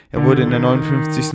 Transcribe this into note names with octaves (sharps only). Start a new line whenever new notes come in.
D3
D#3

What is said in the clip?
Er wurde in der 59.